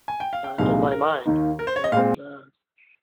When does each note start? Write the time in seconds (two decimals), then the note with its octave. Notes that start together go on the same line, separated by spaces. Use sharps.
0.08 G#5
0.20 G5
0.33 F5
0.44 G5
0.58 C2 A#2 F3 G#3 D#4 F5
0.92 A#4
1.26 D#2 D#3 A#3 D#4
1.59 A#4
1.67 C5
1.76 C#5
1.84 D#5
1.92 A#2 G#3 C4 F5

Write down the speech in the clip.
uh, in my mind. And uh,